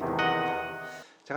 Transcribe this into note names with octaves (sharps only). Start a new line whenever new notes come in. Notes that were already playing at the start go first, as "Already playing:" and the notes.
Already playing: E2 C3 D#3
D#5 F#5